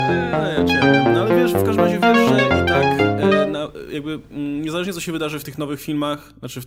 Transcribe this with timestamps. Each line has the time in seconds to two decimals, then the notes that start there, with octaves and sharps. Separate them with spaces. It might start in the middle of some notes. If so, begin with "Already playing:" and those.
Already playing: C3 G#5
0.09 F2
0.33 D#3
0.57 F2
0.69 G#5
0.82 C#3 G5
0.94 G5
1.06 A#2
1.30 F3
1.54 G2
1.78 F3
2.02 A#3 F5
2.14 C#5
2.27 C3
2.38 C#5
2.51 F2 F5
2.67 G5
2.75 C#3
2.83 G#5
2.99 G#2 F5
3.23 G3
3.31 D#5